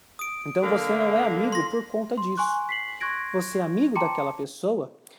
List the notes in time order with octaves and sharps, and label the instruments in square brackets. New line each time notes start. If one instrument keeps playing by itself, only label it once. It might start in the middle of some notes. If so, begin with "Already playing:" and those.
[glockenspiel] D#6 D7
[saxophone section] D3 A#3
[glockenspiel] C6 A#6
[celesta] C6
G#5 C6 C#6 F#6
B6 C7 F#7
C6 C#6 F#6 G#6 A#6 D7
G5 A5 A#5 C6 D6 C#7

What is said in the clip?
Então você não é amigo por conta disso. Você é amigo daquela pessoa